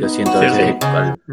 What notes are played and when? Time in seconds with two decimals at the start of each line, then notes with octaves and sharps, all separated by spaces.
0.03 B3 D#4
0.26 F#4
0.81 C#3 D#5